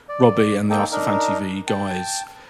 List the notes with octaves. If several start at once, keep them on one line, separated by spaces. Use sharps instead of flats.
D5
A#3 D#4 A4 G5
D4 D#4 A#4
G5 A5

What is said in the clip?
Robbie and the Arsenal fan TV guys.